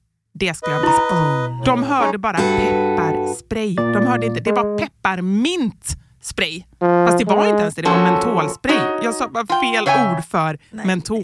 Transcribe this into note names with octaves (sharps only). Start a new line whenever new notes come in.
B4 D#5
E4 A#5
A2
G#3 C#4 D#4
G2 F#4 A4 B4
A#2 D5 A6
G#3
F3
G#3
F3 F#3 A#3 C#4 A4
D#4 F#4 C#5 D#5
F4 G5
C#3 C#5 E5 G5 G#5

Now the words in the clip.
Det skulle jag inte ha sagt. Oh, no. De hörde bara pepparspray. De hörde inte, det var pepparmintspray. Fast det var inte ens det, det var mentolspray. Jag sa bara fel ord för mentol.